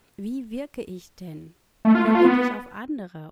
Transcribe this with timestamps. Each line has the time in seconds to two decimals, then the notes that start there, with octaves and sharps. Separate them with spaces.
1.85 A3
1.95 F4
2.05 A3
2.15 F4
2.25 B3